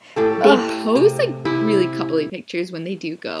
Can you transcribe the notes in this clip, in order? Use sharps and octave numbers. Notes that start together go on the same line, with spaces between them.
A2 G4 A4
C3
C3 E4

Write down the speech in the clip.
They Ugh. post like really coupley pictures when they do go.